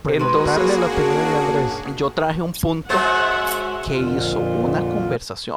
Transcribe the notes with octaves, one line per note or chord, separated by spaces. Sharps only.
G#2 G#3 A#3 F#4 G#4 B4
C#4 D4
F#3 G#3 C5 E5 F#5
F2 A#2 D3 F4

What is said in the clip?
Preguntarle Entonces- la opinión de Andrés. Yo traje un punto que hizo una conversación.